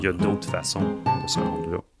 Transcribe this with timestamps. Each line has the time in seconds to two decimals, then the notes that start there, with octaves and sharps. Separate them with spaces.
0.19 E3 G#3 C4
0.47 C3 A#5
0.77 E3 G#3 C4
1.06 C3 A5
1.35 E3 G#3 C4